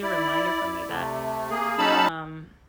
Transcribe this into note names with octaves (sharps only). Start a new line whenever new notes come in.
E4 D5
C3 A3
A#3 G#4
F#3 C#4 D#4 A5 B5 E6